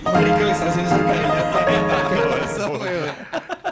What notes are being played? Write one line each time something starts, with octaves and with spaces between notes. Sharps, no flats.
D#5
F2 D#3 G#3 F5
F2 D#3 G#3 F5
D#5
D#5
F2 D#3 G#3 C#5
C#5
A#4